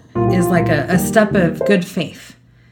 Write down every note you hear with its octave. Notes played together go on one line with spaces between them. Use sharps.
C2 A#2 A#3 F4
G4
F4
C2 A#2 A#3
D#2 D#3 G3 A#3 G4
D#2 D#3 G3 A#3
C5